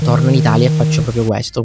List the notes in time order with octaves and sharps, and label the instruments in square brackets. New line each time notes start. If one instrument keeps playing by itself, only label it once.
[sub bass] D#3